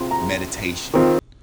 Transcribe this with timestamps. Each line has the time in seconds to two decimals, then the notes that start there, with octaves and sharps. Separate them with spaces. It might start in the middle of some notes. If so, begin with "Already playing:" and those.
Already playing: C3 C4 F4 C6
0.11 A#5
0.94 D#3 C4 F4